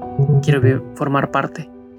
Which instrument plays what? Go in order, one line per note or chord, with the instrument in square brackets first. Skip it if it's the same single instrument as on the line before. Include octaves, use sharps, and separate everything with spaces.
[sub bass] C#3
D3
C#3
D3
A#2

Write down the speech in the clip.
quiero formar parte